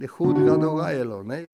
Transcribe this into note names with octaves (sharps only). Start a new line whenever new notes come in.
D3
F#4
D#3